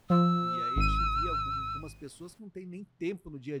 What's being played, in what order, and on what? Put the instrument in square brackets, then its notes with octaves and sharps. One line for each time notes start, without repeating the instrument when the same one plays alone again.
[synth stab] F3 [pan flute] E6
[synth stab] G#1 D#7